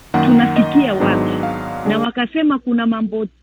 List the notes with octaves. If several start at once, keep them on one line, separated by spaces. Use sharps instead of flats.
F#2 D#3 A#3 F#5
D#5
G#1 G#2 F#3 B3 D4
F5
D3 G#3 D4